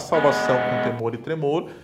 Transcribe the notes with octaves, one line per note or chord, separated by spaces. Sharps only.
G#3 B3